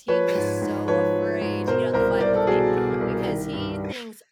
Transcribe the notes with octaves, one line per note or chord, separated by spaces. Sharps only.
F3 B4 C#5
G#2
G#2
F3 B4 C#5
F3
G#2
B2 A#4 C5
C2 A#4 C5
C2 C5 D5
A4
B2 F#4 G#4
B2
C2
D#3
G2